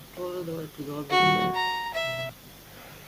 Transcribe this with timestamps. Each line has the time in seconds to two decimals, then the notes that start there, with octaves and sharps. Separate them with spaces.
1.10 F#4
1.55 A#5
1.94 E5